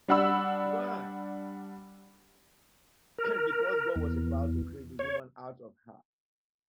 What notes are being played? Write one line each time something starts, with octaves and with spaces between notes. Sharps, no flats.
G3 D4 F#5 B5 E6
A#4
E2
C#5